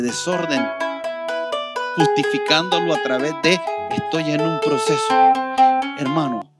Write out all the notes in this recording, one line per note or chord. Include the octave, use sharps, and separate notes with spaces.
B4
E4
C#4
E4
E4
B4
D5
B4
G#4
G#4
B4
G#4
G#4
E4
E4
G#4
G#4
E4
A4
A4
A4
C4
C4
C4
C#4
F4